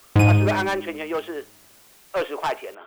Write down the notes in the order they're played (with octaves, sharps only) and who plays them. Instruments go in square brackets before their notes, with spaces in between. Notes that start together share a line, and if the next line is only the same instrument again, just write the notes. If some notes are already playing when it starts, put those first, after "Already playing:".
[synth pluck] G#2 D#7